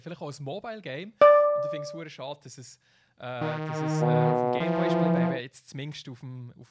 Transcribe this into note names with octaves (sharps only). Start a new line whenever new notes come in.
D5
D#3
B2
E3 F3